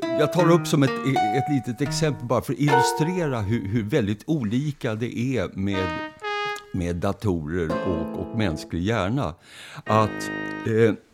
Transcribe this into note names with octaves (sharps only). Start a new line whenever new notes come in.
E4
D#3
A#3
F#5
D#3
F4 A4 A#4 F#5
D#4
G#4
E3 A3 C#4 G#4 C5
G#1 D#4 A#5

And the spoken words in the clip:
jag tar upp som ett, ett litet exempel bara för att illustrera hur, hur väldigt olika det är med, med datorer och, och mänsklig hjärna. Att eh,